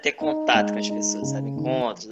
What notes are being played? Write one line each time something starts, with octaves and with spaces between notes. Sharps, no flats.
D#4
G#3
D#4
C#3
D#3